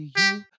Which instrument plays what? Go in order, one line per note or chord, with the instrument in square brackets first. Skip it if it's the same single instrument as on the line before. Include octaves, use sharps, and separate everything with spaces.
[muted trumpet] G4